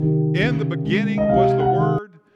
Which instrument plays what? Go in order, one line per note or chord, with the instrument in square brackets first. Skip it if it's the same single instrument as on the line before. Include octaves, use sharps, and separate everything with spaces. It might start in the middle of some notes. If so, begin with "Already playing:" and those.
Already playing: [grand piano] C3 D#3
C#3
G#3
D#5
C3 F5
F#5
D#3